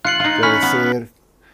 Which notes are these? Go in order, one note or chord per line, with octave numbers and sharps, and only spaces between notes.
F4 F#6 C#7 F#7
D#4 F4
C#4 B5 F6 B6
B3